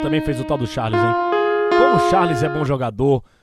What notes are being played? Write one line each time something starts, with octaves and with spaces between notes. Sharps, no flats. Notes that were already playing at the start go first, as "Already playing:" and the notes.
Already playing: D#4
F4
G#4
F4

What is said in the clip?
também fez o tal do Charles, hein? Como o Charles é bom jogador,